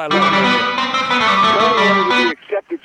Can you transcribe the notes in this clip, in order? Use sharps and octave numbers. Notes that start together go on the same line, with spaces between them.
G3
E3
G3
B3
C4
C4
B3
A3
G3
A3
A3
G3
B3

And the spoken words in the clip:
I let him in here. Tony wanted to be accepted